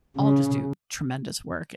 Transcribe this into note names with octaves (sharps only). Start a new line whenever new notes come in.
C#3